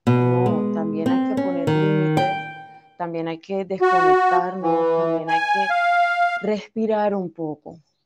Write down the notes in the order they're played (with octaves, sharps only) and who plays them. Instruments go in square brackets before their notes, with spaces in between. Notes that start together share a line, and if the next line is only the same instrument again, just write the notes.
[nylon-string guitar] B2
G#3
C4
C#4
D#3
G5
[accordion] F#4
E3
G#5
F5